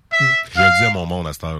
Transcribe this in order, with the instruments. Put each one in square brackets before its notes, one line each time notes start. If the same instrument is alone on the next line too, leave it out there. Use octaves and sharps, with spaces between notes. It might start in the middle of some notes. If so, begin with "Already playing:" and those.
[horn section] E5
F5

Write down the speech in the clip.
Hmm. Je le dis à mon monde à cette heure.